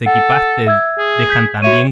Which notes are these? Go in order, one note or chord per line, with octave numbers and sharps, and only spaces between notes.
A4 F#5
E5 E6 G#6
G#4
G6 G#6 B6
F#4 C#5 E5 D#7